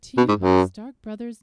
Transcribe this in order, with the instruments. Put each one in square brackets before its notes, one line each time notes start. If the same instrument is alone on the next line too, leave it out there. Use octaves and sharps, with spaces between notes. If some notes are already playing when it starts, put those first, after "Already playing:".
[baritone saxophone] B2
G#2
F#2